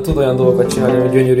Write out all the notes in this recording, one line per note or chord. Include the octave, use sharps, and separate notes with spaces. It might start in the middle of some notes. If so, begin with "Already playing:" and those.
Already playing: G3
D3
G3
F3
G3
C3 A4
A2
C5
C3
D5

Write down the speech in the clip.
tud olyan dolgokat csinálni, hogy gyönyörű